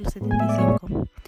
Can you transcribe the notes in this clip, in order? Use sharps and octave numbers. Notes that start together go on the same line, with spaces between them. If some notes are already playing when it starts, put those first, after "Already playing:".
A2 G#3 B3
G#5
E5
D5
A2 G#3 B3 C#5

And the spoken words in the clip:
los 75,